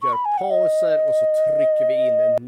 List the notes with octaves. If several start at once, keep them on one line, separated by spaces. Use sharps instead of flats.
C#6
B5
G#5
F#5
D#5